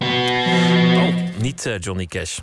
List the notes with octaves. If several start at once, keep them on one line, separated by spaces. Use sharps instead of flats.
B3 F#4
F3